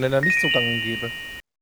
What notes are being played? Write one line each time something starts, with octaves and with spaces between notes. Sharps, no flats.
A#6
D#7
D7
F#7
F7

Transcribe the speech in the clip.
Ländern nicht so gang und gäbe.